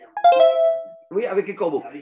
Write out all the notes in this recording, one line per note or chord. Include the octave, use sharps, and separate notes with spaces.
G#5
F5
C5
E5